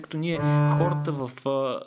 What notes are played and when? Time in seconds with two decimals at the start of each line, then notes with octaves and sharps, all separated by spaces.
0.36 D3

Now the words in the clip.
като ние хората в,